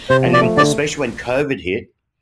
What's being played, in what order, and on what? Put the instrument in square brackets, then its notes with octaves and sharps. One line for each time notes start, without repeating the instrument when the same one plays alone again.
[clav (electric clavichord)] C3 [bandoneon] C5
[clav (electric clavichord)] F3
[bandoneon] D5
[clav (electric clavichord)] A3
[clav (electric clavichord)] D3 [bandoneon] D5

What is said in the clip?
And then, especially when COVID hit,